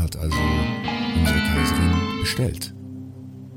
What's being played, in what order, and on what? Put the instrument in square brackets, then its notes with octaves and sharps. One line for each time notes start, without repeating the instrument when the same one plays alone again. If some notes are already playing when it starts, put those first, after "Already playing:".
[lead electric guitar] A#2 [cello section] D#3 G#3 D4 [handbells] C6 B6
[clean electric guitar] D#2 G#5 [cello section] G#3 B3 [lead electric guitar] A#3
[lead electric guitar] A4 [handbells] E5 F#6 D7
[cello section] G#3 [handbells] B3 C#4 G#4
[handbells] C6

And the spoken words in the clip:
hat also unsere Kaiserin bestellt.